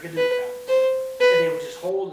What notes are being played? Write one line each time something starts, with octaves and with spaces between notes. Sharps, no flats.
B4
C5
B4